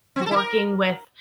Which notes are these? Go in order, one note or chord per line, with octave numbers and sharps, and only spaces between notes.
C4
F#4
A4
E4
A#4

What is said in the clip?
working with